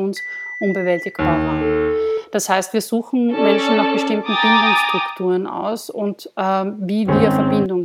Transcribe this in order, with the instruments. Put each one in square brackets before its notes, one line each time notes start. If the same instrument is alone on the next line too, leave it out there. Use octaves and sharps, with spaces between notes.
[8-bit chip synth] B6
[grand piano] D#2
[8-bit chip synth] A4
[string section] C#4 A4 D5 A5
G5 G#5 A#5 D6 D#6 A6
[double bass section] G#2 C4 [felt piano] D#3 G#3 C#4